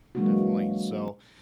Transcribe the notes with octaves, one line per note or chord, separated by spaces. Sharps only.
E3 F#3 G#3 A#3 D4 F#4